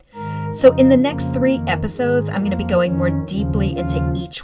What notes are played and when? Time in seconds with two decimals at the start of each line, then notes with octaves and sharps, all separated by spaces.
0.14 G#2 D#3 A#4
0.59 F2 C#3 F3 D#4
1.04 F2 C#3 F3 A#3
1.49 F2 D#3
1.94 G#2 D#3 G#3
2.39 F2 F3 A#3
2.83 F2 D#3 C#4
3.29 D#2 C#3 F3
3.73 D#2 C#3 F3 F4